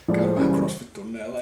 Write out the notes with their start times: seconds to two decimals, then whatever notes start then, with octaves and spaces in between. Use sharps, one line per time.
0.08 A2 F3 G#3 D5
0.23 C5
0.37 F#2 C#3 E3 G3